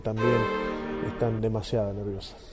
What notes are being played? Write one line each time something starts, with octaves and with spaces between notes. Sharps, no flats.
D#3 G3 A#3 D#4 A4 C5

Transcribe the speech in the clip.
también están demasiado nerviosas.